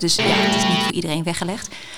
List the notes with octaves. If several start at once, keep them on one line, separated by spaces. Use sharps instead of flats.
C3 A3
B2 G3
A3
G3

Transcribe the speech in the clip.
Dus ja, het is niet voor iedereen weggelegd.